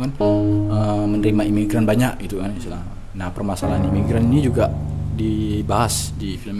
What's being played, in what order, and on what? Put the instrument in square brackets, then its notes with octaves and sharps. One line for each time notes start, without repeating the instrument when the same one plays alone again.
[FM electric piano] G#2 G#3 D#4
[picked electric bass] D2 G2 C#4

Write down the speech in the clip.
kan eh, menerima imigran banyak gitu kan istilah. Nah permasalahan imigran ini juga dibahas di film